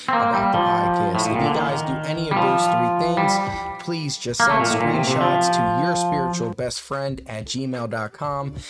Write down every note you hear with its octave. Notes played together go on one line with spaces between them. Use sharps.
C4
A#3
G3
F3
A2
A2
A#2
D3
D#3
G3
F3
G3
A#3
A3
A#2
A2
A#2
C3
C3
F3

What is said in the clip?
about the podcast. If you guys do any of those three things, please just send screenshots to your spiritual best friend at gmail.com.